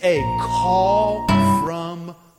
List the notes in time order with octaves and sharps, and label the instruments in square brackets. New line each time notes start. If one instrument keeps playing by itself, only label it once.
[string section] A#1 [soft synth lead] A#5
[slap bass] G2 C3 G3 [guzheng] E4